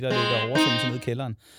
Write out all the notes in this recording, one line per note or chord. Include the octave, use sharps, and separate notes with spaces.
G#3 C4
C4 D#4